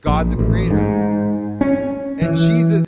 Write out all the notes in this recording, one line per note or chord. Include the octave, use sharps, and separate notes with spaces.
A#1
A1
G#2
C#4
E3